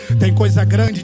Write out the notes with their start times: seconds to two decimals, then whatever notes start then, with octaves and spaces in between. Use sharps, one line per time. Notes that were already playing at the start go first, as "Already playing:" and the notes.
0.10 A#2
0.18 G#2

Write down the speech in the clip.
Tem coisa grande